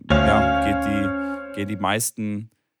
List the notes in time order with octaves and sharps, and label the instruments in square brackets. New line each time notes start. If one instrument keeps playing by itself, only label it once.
[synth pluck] D2 [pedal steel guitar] C#4 F5 [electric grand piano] C5 C#5